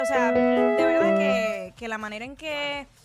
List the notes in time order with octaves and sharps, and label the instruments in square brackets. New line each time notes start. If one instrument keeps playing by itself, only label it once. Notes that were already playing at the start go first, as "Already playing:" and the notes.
Already playing: [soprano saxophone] E5
[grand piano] B3
B3
G#4
E4
G3